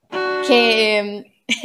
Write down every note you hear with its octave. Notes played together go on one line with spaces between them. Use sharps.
D4 F#4